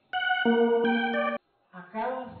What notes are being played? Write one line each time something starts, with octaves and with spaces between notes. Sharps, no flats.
F#5
A#3
G5
D5